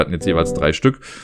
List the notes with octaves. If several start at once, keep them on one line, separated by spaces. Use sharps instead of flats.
F#2 D3 G3 B3